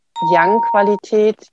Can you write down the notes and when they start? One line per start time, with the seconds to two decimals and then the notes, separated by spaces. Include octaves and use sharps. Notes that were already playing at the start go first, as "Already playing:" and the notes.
0.16 A#5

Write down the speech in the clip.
Yang-Qualität,